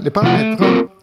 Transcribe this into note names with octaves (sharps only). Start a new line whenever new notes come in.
C3 F3 B3 E4 F4 F#5
A3
A#3 C4 F4 F#4 A4 A#4